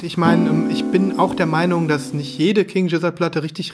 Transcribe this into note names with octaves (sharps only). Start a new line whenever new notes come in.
A3 B3 C4 D4 F#4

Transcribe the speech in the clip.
Ich meine, ähm, ich bin auch der Meinung, dass nicht jede King Gizzard Platte richtig